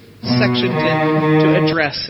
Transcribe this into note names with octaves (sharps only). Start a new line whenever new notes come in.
B2
D#3
D#3